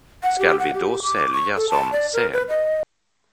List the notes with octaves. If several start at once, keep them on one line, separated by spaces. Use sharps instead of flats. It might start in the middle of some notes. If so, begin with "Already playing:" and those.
F#5
G4
F#5
G4
D6
C#6
A4
A5
D5
A#4
B4
D#5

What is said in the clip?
skall vi då sälja som säd.